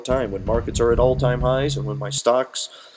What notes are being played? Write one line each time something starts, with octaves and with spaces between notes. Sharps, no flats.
F#2
E2
F#2
A2
B2
C#3
C#3
C#3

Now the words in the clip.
time, when markets are at all time highs and when my stocks